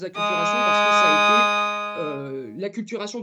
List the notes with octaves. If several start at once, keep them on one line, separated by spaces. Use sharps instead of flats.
G#3 D#6